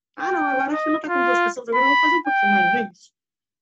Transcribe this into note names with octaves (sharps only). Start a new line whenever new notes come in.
G5
D#5
F4
B5
G5